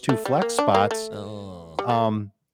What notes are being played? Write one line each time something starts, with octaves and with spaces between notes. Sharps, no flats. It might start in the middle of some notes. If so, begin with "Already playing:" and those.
A3
G3
A#3
D4
A#3
A3
G3
A3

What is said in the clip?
two flex spots, Oh. um,